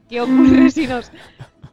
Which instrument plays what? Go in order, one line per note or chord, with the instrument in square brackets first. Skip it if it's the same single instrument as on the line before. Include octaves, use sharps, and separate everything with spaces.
[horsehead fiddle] C4